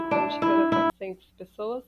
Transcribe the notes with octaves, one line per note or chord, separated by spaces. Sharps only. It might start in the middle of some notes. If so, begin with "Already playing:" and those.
Already playing: E4
D4
E4
E4